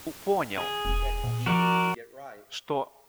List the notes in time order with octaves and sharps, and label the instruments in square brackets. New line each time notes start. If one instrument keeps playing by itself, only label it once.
[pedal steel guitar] G#4
[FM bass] E1
A#2
[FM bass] F3 [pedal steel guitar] F#4 A#4 D5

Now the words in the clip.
понял, что